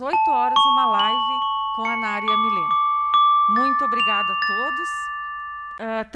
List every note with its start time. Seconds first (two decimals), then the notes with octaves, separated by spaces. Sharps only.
0.13 A5
0.56 C#6
0.99 F#7
1.42 C#6
1.85 C#7
2.28 D6
2.71 D6
3.14 D6
3.56 A6
4.00 F7
4.42 A6